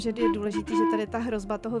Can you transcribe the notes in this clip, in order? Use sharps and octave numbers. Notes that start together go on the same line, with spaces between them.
E4
E4
D#4
E4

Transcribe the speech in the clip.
že je důležitý, že tady ta hrozba toho